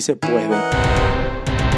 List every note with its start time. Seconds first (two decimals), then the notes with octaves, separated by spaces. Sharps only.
0.22 E3 C#4 E4
0.51 A#4 B4 D#5 F#5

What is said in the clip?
se puede.